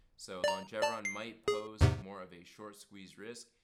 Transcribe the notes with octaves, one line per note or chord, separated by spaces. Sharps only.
D5 A#5
D5 A5
C7
G#4
E2 G#2 C3